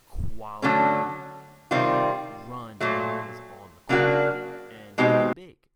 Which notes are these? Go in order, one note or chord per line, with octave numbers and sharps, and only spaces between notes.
D3 F#3 A3 C#4
C3 D#3 G3 C4 F4
A#2 F#3 A3
C#3 F#3 A#3 D4 F#4
B2 G#3 C4 D#4 G4